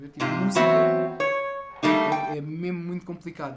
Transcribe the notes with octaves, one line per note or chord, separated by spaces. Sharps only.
G#2 C3 F4
E3 F#3 B3 C4 F#4 E5
C#5
G3 A3 A#3 D#4
G5